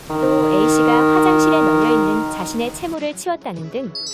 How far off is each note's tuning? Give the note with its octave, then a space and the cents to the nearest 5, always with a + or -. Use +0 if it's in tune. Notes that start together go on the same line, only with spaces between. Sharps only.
D#3 -5